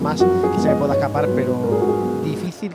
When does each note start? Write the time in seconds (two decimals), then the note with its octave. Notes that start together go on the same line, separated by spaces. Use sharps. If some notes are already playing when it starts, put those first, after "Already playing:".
Already playing: F#2 F3 G#3 B3 A#4
0.19 F#2 F#4
0.43 G#4
0.55 F3 G#3 B3
0.67 D#5
0.91 G#2 C#5
1.15 B4
1.27 F#3 B3
1.63 G#2 A#4
1.72 G#4
1.81 F#4
1.89 G#4
1.99 F#3 B3